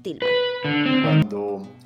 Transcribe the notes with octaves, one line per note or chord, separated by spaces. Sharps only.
B4
D3
C4
D#3